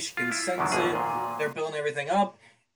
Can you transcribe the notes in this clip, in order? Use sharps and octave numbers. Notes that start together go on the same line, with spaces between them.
F4
E4
E2 B2 D3 D#3 F#3
G#1 E2 B2 G#4
A#2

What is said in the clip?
She can sense it. They're building everything up,